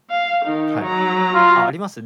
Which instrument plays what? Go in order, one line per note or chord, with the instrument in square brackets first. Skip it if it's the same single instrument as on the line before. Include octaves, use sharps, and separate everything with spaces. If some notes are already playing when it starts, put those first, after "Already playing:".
[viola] F5
D#3 D#4
F#3 A#5
[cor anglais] F4